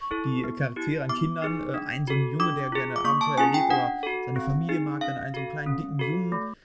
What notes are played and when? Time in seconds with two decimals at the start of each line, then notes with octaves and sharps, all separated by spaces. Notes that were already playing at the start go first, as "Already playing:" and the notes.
Already playing: C#6
0.11 E4 A4
0.44 B3
0.76 E4 G4
1.09 B3 D6
1.42 D#4 G#4
1.74 D4
2.07 F#4 A4
2.40 D4 D6
2.72 F4 G#4
2.96 D6
3.05 A#3 C#6
3.21 A5
3.38 C#4 F4 G#4 G#5
3.54 G5
3.70 D4 F#5
4.03 F#4 A4
4.36 C4
4.69 D#4 G#4
5.01 C#4 F5
5.34 F#4 A4
5.66 C#4
5.99 F#4 A4
6.32 A3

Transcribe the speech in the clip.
die Charaktere an Kindern, äh, einen so einen Junge, der gerne Abenteuer erlebt, aber seine Familie mag dann einen so einen kleinen dicken Jungen,